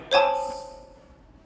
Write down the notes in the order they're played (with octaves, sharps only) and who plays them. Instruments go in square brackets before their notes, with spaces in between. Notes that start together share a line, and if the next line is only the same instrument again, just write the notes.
[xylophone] C5 C#5 G#5 A5